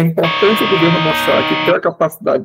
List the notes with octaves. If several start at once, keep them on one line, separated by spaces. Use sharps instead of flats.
D#4 C#5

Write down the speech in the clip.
importante o governo mostrar que tem a capacidade